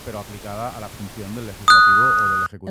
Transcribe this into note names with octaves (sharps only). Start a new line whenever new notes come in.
D#6 F#6